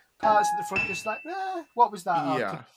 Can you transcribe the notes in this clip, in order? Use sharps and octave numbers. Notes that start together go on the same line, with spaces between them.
G#5
E7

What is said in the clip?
pilots at the front just like, eh, what was that? Oh, yeah. could,